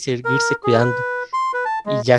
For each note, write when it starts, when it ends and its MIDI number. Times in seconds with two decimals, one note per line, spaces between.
0.25 0.55 70
0.64 0.78 68
0.80 1.23 71
1.33 1.52 84
1.54 1.65 71
1.65 1.79 81
1.86 2.00 56